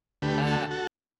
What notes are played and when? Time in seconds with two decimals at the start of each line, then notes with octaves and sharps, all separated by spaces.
0.22 D2 D3 A3 G4 B4
0.47 F#4 A4
0.71 F#4 A4